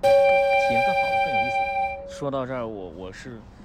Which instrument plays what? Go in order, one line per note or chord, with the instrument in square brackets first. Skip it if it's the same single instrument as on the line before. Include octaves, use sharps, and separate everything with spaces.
[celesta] C#5 [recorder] G5